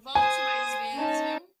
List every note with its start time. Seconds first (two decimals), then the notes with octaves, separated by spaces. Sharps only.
0.15 C5 G#5 D#6 G#6
0.94 C#4 D#4 A5